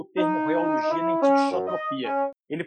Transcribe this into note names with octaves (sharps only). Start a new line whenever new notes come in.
D#4
E4
C#4
F#2
D#5
C#4